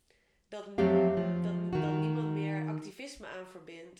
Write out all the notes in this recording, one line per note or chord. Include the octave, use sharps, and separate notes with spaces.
F2 F#3 A3 C4 G4 F5
F3
D#3 F#4